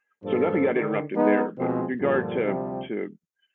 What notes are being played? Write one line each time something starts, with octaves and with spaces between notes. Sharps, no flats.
G2 A#2 F3 A4 C5
D3 D#3
G#3 B3 D#4
B2 F3 G#3 C4
G2 A#2 D3 F3 G3
D2 C3 F3 G3 G4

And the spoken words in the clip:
so nothing got interrupted there. But with regard to to